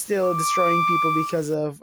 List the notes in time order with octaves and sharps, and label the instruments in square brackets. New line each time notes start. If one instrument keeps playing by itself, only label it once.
[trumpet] D6